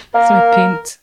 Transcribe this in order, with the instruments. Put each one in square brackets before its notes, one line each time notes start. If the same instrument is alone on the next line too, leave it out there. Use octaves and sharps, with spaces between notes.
[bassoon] A#3 [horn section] A#4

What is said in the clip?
Som ett pynt.